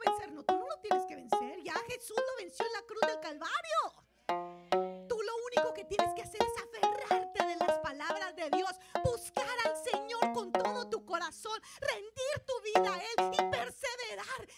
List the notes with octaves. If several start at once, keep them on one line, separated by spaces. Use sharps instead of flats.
G#4
F#4
F#4
G#4
A#4
C5
A#4
D#4
F3
F#3
D#4
F4
A#4
G#4
F#4
F4
F4
D#4
D#4
F#4
F4
C#4
D#4
C#4
A#3
F#3
G#3
F#3
F#3
F#3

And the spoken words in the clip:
vencer. No, tú no lo tienes que vencer. Ya Jesús lo venció en la cruz del Calvario. Tú lo único que tienes que hacer es aferrarte de las palabras de Dios, buscar al Señor con todo tu corazón, rendir tu vida a Él y perseverar.